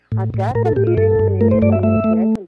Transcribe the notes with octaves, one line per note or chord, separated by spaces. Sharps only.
A2
A2
A2 A#4
A4
A2 G4
F4
G2 A4
G2
A3 A#4
C5
G2 D5
E5
A3 E5
A3